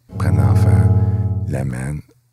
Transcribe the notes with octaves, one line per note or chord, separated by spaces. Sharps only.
F#2 A2